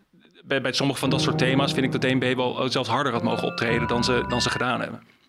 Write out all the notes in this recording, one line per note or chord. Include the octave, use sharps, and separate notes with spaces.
E2 G2 C3 D#3 F3 F#3
A#2
F3
D6 F6 E7
D#2 G#2 D3 B5 F#6
F1 C#2 G3
A6 F7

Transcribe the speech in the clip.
bij, bij sommige van dat soort thema's vind ik dat DNB wel zelfs harder had mogen optreden dan ze, dan ze gedaan hebben.